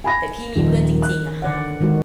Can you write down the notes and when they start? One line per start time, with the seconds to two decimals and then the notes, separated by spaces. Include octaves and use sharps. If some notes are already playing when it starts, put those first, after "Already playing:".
0.04 G#5 B5 A#6
0.56 D#1 D#3 F3 D#4
1.02 F#6
1.42 D3 D5 F#5
1.81 D#3 G#3 F#4